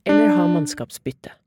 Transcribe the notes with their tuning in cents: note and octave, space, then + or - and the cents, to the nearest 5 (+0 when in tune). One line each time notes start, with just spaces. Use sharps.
D4 +10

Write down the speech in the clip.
eller ha mannskapsbytte,